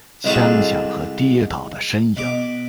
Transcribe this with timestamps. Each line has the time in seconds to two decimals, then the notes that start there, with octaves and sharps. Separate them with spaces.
0.24 C2 D#3 G#3 F#4 A4
2.17 B2 D6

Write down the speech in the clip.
枪响和跌倒的身影。